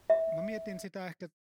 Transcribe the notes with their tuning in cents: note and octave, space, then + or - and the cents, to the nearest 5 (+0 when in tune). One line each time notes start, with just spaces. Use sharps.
E5 -20